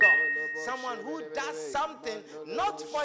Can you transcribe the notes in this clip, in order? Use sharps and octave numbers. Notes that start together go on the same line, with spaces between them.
A#6 E7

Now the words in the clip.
God, someone who does something not for